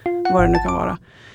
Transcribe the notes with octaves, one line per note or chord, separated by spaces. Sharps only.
F4
F#5
G#1
A5
D6